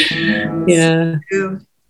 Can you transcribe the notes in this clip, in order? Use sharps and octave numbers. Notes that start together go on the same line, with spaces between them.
E3
G#2
E3